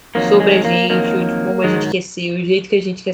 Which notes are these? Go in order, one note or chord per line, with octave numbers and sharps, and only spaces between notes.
F2 D#3 F#3 A#3
G#3
A#3
F2 D#3 F#3 A#3
G#2 D#3 F#3 G#3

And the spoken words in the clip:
sobre a gente, de como a gente quer ser, o jeito que a gente quer